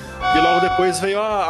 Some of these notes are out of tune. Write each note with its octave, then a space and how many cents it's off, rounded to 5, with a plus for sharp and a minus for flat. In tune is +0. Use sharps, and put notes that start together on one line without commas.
F#5 +0 C#6 +40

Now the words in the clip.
E logo depois veio a,